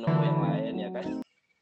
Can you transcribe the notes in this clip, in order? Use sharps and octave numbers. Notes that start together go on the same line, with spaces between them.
D3 E3 F#3
A3 C4 D#4
F#3
A3 C4 D#4